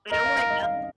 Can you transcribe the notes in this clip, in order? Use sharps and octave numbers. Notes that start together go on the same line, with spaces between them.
A#4 D#5
F5
F5
D#5
F5